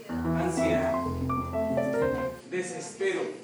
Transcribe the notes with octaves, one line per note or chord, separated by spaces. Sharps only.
E2
E3
E3
F2 E5
E5
F2
E5
F2 C6
F1
C3
D6
F2
A3 E5
C3
D5
C3
A#4
D2 C5
C5